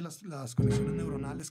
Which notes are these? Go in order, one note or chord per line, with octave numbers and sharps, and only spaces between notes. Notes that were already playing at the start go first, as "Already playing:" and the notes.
C2 B2 G#3 C4 G#4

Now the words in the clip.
las, conexiones neuronales